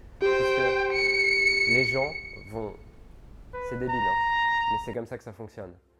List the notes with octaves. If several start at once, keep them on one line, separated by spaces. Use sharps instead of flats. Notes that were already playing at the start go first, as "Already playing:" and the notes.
G4 C5 G5
C#7
B4
A#5